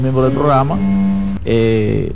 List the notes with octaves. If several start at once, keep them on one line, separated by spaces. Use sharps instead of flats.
C#3 C#4
G2 G3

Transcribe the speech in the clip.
miembros del programa, eh,